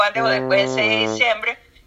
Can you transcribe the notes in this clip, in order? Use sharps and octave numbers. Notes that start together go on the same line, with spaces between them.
C3
A2